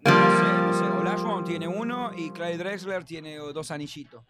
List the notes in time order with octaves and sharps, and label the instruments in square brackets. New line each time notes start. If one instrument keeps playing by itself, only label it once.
[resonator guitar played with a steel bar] F3 G3 A#3